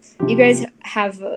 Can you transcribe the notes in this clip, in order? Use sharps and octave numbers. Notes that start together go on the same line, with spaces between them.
C3 F3 G4